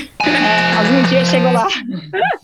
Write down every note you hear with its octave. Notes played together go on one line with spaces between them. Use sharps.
F3 G#5